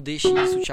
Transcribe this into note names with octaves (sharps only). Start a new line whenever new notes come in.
F#4